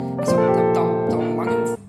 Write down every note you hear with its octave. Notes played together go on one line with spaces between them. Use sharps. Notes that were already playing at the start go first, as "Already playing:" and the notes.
Already playing: F2 C3 G3 A#3
D5
A#1 A#2 F3 A#3 C5
A4
G4
A4
A#1 A#2 F3 A#3
A#4